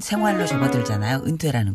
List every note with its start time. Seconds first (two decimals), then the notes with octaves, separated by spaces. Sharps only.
0.16 F4
0.28 D#4
0.39 G#4
0.50 C#4
0.62 B3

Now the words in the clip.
생활로 접어들잖아요. 은퇴라는